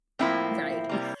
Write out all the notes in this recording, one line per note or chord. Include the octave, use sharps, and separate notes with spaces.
A2 F3 A#3 C4 E4
C3 G3 A#3